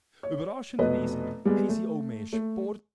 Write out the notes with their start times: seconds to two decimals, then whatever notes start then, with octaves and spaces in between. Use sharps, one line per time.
0.23 C#5
0.79 F1 B2 B4 D#5
1.45 G3 G#3 B3
1.69 A3
2.33 A3